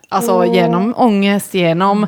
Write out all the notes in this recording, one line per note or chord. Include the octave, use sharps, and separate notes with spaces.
A#3